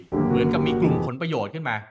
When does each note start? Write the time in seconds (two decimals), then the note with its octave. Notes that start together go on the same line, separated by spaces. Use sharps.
0.12 G#1 F#2 D3 G3 A#3 G4
0.30 F#4
0.55 G4
0.65 F#4
0.83 F2 C3 E3 G#3 G4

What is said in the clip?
เหมือนกับมีกลุ่มผลประโยชน์ขึ้นมา